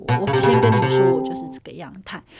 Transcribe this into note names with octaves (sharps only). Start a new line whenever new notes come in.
B2
C#3
C3
C#3
B2
A2
B2
C3